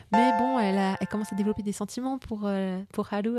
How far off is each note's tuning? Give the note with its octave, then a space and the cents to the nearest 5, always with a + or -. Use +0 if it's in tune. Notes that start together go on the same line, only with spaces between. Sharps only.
C5 -5 F5 +0 A5 +0